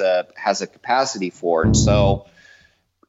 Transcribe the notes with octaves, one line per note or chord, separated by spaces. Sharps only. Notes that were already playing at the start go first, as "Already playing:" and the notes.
C#2 F#2 A2